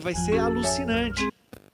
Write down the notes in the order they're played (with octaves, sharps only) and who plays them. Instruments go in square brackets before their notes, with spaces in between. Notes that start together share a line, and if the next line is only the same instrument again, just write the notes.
[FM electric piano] G#1 F2 F3 [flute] G#5
[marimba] C#4 F#4 G#4 [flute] A4
[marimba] C#5 E5 G#5
[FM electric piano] B1 F#2 [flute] A#4
[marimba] G#3 C4 G#4 [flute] C6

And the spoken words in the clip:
Vai ser alucinante.